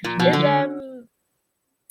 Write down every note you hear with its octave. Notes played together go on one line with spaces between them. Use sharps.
A#2
B2
D3